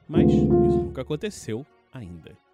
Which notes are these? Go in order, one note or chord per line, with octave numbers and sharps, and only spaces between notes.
D2 C3 E3 G#3 B3 F4
F4